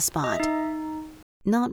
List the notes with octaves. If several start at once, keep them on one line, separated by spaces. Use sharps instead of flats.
D#5
E5
D#4